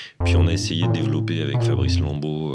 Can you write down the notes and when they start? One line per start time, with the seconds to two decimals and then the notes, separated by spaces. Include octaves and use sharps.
0.20 F2
0.43 G2
0.61 A2
0.66 G#2
0.82 A#2
0.90 A2
1.54 B2
1.59 A#2
1.74 F#2
1.82 F2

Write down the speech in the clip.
Puis on a essayé de développer avec Fabrice Lambeau.